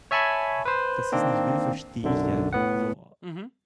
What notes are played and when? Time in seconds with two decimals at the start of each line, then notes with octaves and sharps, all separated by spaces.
0.11 C#5 E5 G#5 A5 B5 C#6
0.65 B4 C5
1.12 D#3 A#3 C4 D4
2.03 B1 F#2 D3
2.53 A2 B3 F#5